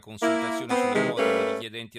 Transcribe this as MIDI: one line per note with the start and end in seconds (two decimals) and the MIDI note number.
0.22 0.59 58
0.22 0.59 64
0.69 0.94 59
0.69 0.94 60
0.94 1.09 48
0.94 1.09 51
0.94 1.09 52
0.94 1.09 56
1.17 1.57 55
1.17 1.57 57
1.17 1.57 58
1.17 1.57 61
1.17 1.57 71